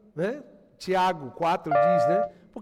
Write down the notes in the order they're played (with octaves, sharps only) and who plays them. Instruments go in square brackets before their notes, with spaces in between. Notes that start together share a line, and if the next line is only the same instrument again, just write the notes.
[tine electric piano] D5 F5